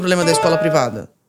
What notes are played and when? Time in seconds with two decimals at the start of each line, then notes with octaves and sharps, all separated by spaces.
0.22 D4
0.32 A4
0.43 G#3